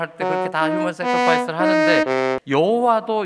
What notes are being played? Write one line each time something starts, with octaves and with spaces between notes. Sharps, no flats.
F#3
D#4
B3
D#4
C3